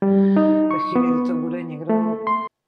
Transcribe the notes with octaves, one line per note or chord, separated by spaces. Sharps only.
G3
D#4
C#6
B3
A3
C6